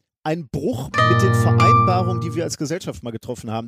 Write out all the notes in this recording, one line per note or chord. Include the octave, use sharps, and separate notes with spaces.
G2 A#2 D5 D#5
D6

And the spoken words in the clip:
ein Bruch mit den Vereinbarungen, die wir als Gesellschaft mal getroffen haben.